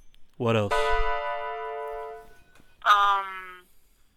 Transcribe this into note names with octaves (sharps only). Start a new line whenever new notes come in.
A4 D5 F5 B5 D#6 F#6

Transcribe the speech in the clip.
What else? Um,